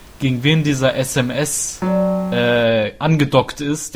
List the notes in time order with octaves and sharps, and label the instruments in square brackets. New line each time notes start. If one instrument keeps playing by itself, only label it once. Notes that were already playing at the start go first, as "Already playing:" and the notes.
[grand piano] F#3 [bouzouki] C4 A4 D5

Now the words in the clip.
gegen wen dieser SMS äh, angedockt ist.